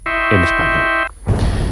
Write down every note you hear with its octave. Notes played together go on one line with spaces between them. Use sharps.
E4 D#5 E5 G5 C6 C#6